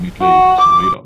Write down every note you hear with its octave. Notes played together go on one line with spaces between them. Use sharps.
F#4
D6